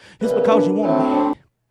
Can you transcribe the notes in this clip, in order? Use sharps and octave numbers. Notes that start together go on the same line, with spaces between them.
C#3 E3 G3 B3 B4
A#4
G#4
D4
A2 F#3 A3 C4
D4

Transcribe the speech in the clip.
it's because you want to be.